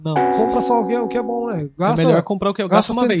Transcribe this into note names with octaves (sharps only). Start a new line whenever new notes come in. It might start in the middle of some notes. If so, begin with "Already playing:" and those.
C4 C#4 F#4 B4 F#5 G#5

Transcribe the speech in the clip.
Não. Compra só o que, o que é bom, né? Gasta, é melhor comprar o que eu gasto gasta uma vez.